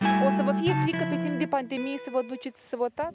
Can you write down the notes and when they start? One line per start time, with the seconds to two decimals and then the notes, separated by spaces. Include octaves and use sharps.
0.01 G3 A3 A#3 E4 F#4 G#5
0.66 C#3 F#3 D#4 A5
0.93 F3 E4 E5
1.77 B4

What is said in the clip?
O să vă fie frică pe timp de pandemie să vă duceți să votați?